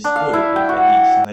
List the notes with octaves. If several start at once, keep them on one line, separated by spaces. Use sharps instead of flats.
D4
F5
E4
G5
F#4